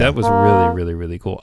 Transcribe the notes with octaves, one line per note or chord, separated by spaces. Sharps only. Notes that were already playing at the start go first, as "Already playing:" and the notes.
A#3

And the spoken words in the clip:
that was really, really, really cool.